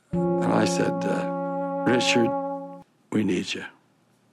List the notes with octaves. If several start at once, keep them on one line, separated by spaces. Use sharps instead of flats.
F3 C#4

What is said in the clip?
And I said, uh, Richard, we need you.